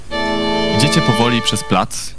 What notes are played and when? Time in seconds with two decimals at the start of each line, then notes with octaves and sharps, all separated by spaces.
0.11 E2 A3 A4 D5